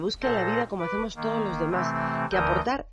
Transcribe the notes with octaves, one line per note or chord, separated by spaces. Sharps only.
A#2 A4 C5 A#6
B4 D6
D#3 A#3
C3 E3 A3 C4
D2 D3 E3 A#4 D#6 G6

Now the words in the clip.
busquen la vida como hacemos todos los demás, que aportar